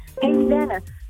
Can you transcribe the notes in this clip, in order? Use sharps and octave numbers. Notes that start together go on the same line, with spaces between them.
A#3 G4 C5